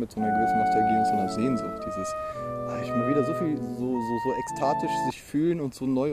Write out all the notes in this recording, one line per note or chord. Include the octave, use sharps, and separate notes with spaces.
F#3 A3 C#4 E4 F#5
E5
D#5
B2 G#3 B3 D5
D#5
A#5
C#3 E3 A3 C#4 E4 A5